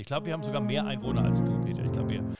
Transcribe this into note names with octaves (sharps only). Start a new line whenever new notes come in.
G#3
B1 D#3 F3 A#3 C#4
F2 A2 C3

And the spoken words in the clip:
Ich glaube, wir haben sogar mehr Einwohner als du, Peter. Ich glaube, ihr